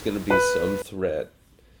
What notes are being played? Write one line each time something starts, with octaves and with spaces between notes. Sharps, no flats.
B4 B5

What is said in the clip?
going to be some threat